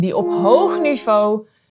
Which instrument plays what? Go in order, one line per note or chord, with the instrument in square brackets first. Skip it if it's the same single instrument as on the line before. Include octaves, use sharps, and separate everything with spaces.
[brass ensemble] G#3 F4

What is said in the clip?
Die op hoog niveau